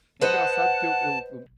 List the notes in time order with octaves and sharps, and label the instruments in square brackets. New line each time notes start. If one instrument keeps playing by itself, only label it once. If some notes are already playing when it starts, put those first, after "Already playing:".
[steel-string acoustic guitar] B4 C5 D#5 [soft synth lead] F#5 [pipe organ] A5